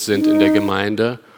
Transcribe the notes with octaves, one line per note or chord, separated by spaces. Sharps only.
C#4
D#4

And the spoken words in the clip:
sind in der Gemeinde